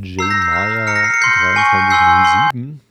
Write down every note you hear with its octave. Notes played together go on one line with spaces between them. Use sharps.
A#5 E6 G6 C7
A#6
C7
A#5 F6
A#5 F6 C#7
A#6
C7
C#7
C6 G6 C7
G#5 C#6 G6
G#5 C6 E6 G6 C7
C6 G6